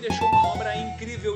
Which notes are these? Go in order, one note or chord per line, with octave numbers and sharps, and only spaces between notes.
G#5
A5
A5
F5
F#5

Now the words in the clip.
deixou uma obra incrível,